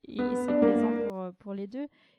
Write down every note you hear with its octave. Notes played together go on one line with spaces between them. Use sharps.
B3
D4
A#3